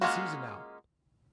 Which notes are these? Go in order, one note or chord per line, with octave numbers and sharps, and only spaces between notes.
G#3 A#3 C#4 F4 F#4